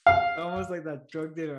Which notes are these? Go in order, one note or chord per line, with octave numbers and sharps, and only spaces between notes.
F5